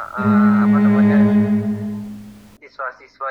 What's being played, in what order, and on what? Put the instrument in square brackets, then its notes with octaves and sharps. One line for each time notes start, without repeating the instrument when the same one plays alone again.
[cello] A2 G#3